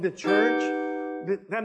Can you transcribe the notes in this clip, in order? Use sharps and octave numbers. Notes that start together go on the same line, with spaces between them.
D#4 G4 B4 F#5 D6 G6